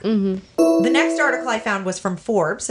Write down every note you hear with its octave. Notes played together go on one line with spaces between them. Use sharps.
E4 B4 C#5 E5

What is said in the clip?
Mm-hmm. The next article I found was from Forbes.